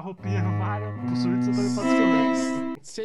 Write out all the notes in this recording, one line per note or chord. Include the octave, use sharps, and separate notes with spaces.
G#2
B2
C4 E4